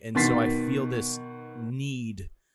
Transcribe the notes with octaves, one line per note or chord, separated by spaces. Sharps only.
B2 D#3 C6 A6 B6 C7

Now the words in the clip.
And so I feel this need